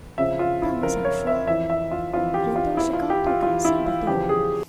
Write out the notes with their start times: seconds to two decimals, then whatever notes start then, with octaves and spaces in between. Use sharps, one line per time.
0.18 F2 C#3 F3 E5
0.39 F4
0.62 E4
0.83 F2 C#3 F3 A#4
1.05 C#5
1.27 E5
1.47 F2 E3 E5
1.70 E5
1.91 F4
2.13 F2 E3 F4
2.34 G4
2.56 F4
2.77 E2 E3 E4
2.93 F4
3.10 G4
3.27 F4
3.43 E2 E3 F4
3.65 E4
3.86 F4
4.07 E2 C#3 F3 G4
4.29 G#4